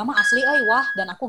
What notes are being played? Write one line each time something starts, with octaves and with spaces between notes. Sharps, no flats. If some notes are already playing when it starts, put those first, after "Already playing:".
G#6